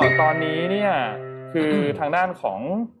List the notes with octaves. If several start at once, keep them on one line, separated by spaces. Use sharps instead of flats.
C3 D#5 A#6 C7 C#7